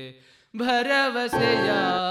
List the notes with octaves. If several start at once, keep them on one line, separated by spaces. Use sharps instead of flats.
C#2 A#2 C#4 F4 A4 C5 G5 A5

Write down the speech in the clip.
ಭರವಸೆಯ